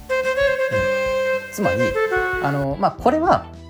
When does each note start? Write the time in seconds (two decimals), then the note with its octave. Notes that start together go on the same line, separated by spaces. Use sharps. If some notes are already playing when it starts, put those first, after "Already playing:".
0.09 C5
0.24 C5
0.36 C#5
0.47 C5
0.59 C5
0.71 C5
1.63 C5
1.79 C5
1.94 A4
2.11 F#4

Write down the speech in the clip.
うん、つまりあのまあこれは